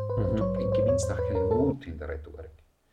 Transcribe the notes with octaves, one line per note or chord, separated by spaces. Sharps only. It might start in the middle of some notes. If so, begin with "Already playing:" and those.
Already playing: G#2 C5
B4
A#1
C5
F#3 C#5
C5
G#2
C5
E2 C#5
C5
E2
B4
E2 A#4
A4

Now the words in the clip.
Mhm. Du gewinnst auch keinen Mut in der Rhetorik.